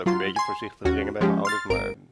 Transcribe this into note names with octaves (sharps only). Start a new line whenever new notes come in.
F#3 F4 C6
G#5 C6
D#2 C#4 F#4
F3 G#3 C#4 G4
C6 F6 A6
G#1 A#4 D7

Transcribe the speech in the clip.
ook een beetje voorzichtig brengen bij mijn ouders. Maar